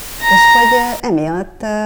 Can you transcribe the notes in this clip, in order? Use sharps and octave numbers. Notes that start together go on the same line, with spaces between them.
A#5